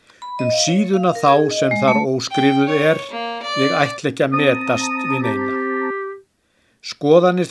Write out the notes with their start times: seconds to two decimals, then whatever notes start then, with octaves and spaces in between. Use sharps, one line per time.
0.22 B5
0.39 D#5
0.53 F5
0.68 C#5
0.94 F5
1.15 A#4
1.28 G#4
1.51 D#5
1.71 G#3
1.88 A3
2.31 G5
2.67 C#5
3.11 A#3
3.42 D5
4.34 C4 A5 A#5 D#6
5.22 G4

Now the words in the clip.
um síðuna þá sem þar óskrifuð er ég ætla ekki að metast við neina. Skoðanir